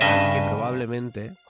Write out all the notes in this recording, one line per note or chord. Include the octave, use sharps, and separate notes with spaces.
G2 C#3 D#5 E5